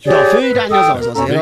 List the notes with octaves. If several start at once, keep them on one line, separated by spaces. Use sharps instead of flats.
G4 G#4 C#5 D5
B4
A4 G5 D#6
A#4
C#4 A4 A#5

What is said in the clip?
De a fő irány az az azért,